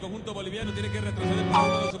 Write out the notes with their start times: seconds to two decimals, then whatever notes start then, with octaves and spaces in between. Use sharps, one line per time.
0.61 F2 G#2 B4
1.19 F3 G3 C#4 F#4
1.54 G4 C#5 G#5 A#5 C#6 D6